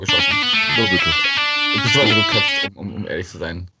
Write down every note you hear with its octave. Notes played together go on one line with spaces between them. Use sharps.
D4
C#4
D4
B3
A3
D4
C#4
E4
D4
C#4
D4
C#4
D4
D4
E4
D4
C#4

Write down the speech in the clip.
geschossen. Na bitte. Beziehungsweise so. geköpft, um, um, um ehrlich zu sein.